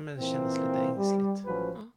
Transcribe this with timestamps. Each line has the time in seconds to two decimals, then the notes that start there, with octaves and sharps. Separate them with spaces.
0.19 A#2 E3 A#3 C4
0.97 G3
1.46 A1 F3 F#3 C#4 B4